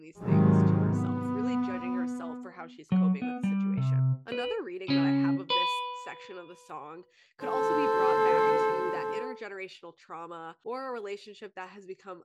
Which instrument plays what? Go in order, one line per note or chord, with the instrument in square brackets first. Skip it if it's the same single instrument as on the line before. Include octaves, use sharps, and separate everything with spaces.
[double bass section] G#2 C3 D#3 F3 F#3 G#3
B3
[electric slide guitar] F#3
B3
G3
C3
B4
[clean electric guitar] C#3 C#4
B4
[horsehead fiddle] A4 C5